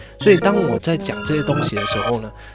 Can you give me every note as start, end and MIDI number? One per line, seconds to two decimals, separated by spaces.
0.21 0.39 48
0.21 0.39 61
0.21 0.39 82
0.21 0.39 93
0.42 0.78 53
0.42 0.78 58
0.42 0.78 70
0.93 1.12 55
1.12 1.50 56
1.12 1.50 89
1.50 1.68 46
1.50 1.68 50
1.50 1.68 52
1.50 1.68 53
1.50 1.68 63
1.50 1.68 88
1.77 2.10 74
1.77 2.10 75
1.77 2.10 79
1.77 2.10 85
1.77 2.10 87